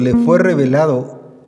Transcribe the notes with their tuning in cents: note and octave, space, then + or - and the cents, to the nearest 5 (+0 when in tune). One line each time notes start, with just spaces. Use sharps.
A#3 +25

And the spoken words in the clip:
le fue revelado